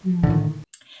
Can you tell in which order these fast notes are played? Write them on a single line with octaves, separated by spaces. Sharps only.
D3 A2 D#3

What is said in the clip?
Mhm.